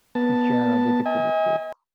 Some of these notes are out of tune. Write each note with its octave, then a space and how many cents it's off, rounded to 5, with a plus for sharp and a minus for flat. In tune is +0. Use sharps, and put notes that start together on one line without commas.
B3 -15 A5 +0
D#5 +40 G#5 -30